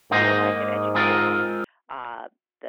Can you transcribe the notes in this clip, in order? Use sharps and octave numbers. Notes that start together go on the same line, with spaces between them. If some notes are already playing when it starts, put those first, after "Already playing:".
G#2 A#3 D#4 C5 D#5
G#2
G#3 C4 F4 A#4 D#5